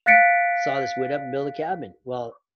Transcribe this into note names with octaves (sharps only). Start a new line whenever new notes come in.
F5 F#6 A6 B6 C#7 D7